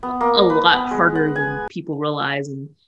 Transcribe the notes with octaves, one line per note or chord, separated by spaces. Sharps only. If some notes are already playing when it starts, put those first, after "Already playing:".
B3
A#3
B4
B3
G#3
F#5
G#5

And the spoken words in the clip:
a lot harder than people realize, and